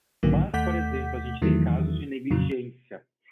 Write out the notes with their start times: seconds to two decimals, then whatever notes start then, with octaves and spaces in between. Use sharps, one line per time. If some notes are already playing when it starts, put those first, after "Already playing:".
0.23 B1 G#2 D3 D#3 F#3 A#3
0.53 D#2 A3 F#5 D6 G6 B6
1.42 E2 D#3 E3 F#3 A3
2.31 F2 A#2 C#3 F#3